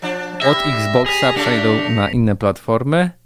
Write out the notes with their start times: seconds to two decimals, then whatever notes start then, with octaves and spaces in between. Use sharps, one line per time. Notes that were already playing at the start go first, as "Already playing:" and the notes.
0.02 F3 D4
0.42 G3 E5 A#6
1.06 G#4 B6 F7
1.37 C#3 A3 D4 C#7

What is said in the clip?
od Xboxa przejdą na inne platformy.